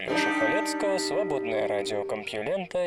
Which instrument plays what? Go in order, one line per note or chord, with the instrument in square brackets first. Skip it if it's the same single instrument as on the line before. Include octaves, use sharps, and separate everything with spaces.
[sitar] G3 D4 D#4